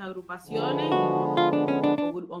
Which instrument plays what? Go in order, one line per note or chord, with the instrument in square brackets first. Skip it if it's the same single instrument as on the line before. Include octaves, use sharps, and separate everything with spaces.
[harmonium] D3 F3 G#3 B3
[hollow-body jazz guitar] F#4
F4
D4
C#4
D4
D4